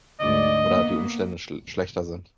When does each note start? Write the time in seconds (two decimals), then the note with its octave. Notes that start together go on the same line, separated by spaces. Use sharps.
0.20 D2 G#2 D5 D#5
0.66 A#3 B3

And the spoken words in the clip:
oder die Umstände sch schlechter sind.